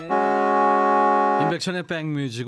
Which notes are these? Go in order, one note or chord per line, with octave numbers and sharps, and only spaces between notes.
G#3 C#4 F#4